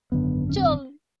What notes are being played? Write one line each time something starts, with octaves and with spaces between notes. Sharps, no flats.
G#1 F#2 D3 B3
C#4
C4